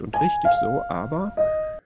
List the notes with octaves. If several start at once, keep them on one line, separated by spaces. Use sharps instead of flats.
G#5
F5
D#5